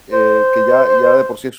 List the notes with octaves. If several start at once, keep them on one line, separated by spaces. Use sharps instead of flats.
C5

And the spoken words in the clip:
eh, que ya, ya de por sí es